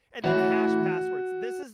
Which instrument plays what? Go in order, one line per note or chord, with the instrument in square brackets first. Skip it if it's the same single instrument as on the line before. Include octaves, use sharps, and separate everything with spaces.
[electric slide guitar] E3 A3 E4 C#5 [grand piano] F#4